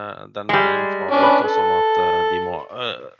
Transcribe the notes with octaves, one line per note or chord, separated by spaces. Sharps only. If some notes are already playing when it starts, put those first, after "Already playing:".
G3 G#3
C#4 D4
B4
A4